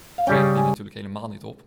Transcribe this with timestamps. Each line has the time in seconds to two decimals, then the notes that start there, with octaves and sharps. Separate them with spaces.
0.18 F5
0.27 C#3 G3 C#4 G5
0.58 G#5